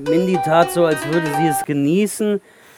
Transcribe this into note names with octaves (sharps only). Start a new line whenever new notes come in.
B4
G4
F#4
D#4
E4
D#4
A4
G4